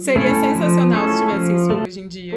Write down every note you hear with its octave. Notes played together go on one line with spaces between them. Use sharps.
A3 C#4 E4 A4
F3
A3 C#4 E4 A4
F3
A3